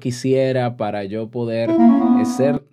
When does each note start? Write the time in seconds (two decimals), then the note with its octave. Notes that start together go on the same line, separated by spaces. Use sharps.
1.67 E4
1.78 A#3
1.89 C#4
2.00 B3